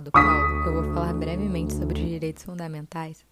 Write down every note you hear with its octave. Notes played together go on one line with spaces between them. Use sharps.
D2 C#6 D#6 B6